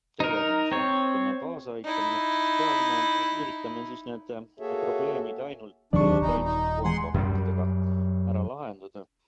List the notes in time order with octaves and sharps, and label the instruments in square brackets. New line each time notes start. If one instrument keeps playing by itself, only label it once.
[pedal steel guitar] D#4 A#4
C4 C#5
[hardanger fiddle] D#4 E4
[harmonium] A#3 F#4 G#4 A4 C#5 E5
[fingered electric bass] D#2 D#3 F#3 [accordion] C3 D4 [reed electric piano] D5 C#6
[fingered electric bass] D#1 G#1 [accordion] B2 E3 D#4
[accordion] D#4
[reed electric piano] E3 G#3 G#5 [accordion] F#5 C6
[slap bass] F#2 G3